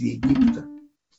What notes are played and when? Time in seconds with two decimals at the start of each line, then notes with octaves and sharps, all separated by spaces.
0.23 C4
0.29 D#4
0.35 C4
0.41 A#3
0.47 D4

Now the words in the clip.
Египта.